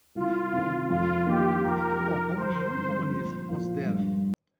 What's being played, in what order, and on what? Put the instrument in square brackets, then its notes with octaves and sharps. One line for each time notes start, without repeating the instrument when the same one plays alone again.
[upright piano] C2 [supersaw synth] F4
[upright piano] C3 D#3
[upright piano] F2 [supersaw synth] F4
[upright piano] D#3 A#3 D#4 [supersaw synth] G4
[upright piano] F2 [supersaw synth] A#4
[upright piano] F3 D#4
[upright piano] G1 [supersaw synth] C5
[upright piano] G2 D#3 C4
A#1
A#2 F3 A#3 F4
G2